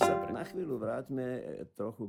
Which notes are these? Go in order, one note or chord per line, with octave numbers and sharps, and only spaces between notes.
G3 F4